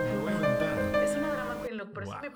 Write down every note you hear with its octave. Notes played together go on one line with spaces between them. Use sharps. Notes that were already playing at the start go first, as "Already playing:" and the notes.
Already playing: D#3 C5
G#3
G#3
G#3 D5
D#3 D5
G#3 C5
D5